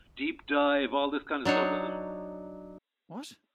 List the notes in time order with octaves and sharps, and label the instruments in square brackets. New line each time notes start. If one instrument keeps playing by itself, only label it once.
[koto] F#3 D4 D#4 C#5